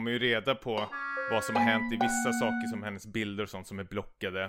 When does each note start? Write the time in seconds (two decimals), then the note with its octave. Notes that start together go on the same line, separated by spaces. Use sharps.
0.77 A#5
0.92 C#4 D6
1.17 C5
1.55 A#3 C5 G#5 B5
2.01 F#5 G5